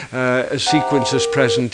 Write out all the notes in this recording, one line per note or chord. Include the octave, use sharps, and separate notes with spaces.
G4 C5 E5 F#5 A#5
A#4